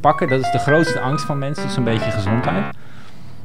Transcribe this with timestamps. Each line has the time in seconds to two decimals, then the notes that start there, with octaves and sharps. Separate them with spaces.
0.10 C#6
0.28 B6
0.44 F5
0.68 G6
0.87 B4
1.13 D#6
1.58 G3
1.87 D2
2.02 E5
2.26 F2
2.43 C#2